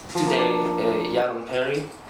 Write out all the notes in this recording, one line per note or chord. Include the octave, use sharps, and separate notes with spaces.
F3
A#3
D4